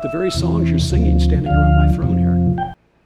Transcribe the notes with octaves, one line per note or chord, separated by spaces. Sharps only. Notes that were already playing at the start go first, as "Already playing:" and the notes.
Already playing: E5
E2 C3 E3
D2 C3 F3
D2 D3 F3 F5
F2 C3 F3
G5